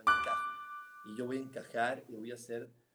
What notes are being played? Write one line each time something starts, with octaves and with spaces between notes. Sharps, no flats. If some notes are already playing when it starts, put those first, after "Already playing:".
D6 F#6